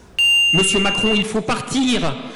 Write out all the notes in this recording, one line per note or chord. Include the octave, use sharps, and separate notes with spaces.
F7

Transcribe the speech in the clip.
Monsieur Macron, il faut partir.